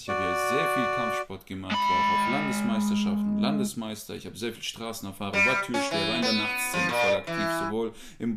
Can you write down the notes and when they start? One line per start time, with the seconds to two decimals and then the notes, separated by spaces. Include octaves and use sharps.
0.08 F#4 D5
1.71 G#3 B5
5.33 G3
5.74 C#4
5.91 E3
6.22 B3
6.73 F3
6.89 A#2
7.27 E3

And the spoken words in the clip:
Ich habe ja sehr viel Kampfsport gemacht, war auch auf Landesmeisterschaften und Landesmeister. Ich habe sehr viel Straßenerfahrung, war Türsteher, war in der Nachtszene voll aktiv, sowohl im